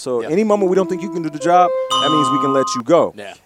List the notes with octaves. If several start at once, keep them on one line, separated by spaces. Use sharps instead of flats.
E4
C5
C3 C6 D#6 F#7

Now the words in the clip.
So Yeah. any moment we don't think you can do the job, that means we can let you go." Yeah.